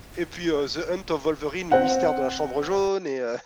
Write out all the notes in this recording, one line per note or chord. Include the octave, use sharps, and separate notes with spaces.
C4 F#5